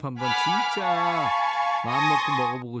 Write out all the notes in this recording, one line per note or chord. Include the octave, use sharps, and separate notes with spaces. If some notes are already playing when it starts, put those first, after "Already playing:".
F#5 G#5 B5 D6 F6 B6
F5 G#5 A5 B5 C#6
G#5 A5 C6 C#6 D#6 A#6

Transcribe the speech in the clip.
한번 진짜 마음 먹고 먹어보고